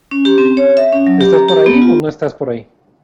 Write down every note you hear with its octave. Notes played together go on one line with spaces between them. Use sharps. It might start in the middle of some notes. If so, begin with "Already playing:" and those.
C#4
G4
C4
C#5
E5
C#4
F#3
G4
A#5
G4
B3
F4